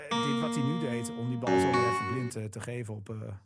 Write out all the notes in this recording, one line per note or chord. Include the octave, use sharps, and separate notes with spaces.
A#3
F#2
F#4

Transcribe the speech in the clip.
dit wat hij nu deed, om die bal zomaar even blind te geven op...